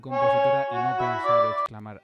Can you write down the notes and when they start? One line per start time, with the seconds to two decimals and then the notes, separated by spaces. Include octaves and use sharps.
0.11 C#5 G#5
0.70 F#4
1.00 E5 B5
1.25 D5 D6